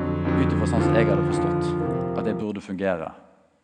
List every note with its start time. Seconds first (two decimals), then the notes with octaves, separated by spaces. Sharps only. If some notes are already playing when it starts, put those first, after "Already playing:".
Already playing: F2 D3 F#3
0.25 F2 D3 F#3
0.76 D#2 D3 F3
1.28 D#2 D3 F3
1.80 C3 F3 A#3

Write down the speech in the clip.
ut ifra sånn som jeg hadde forstått at jeg burde fungere,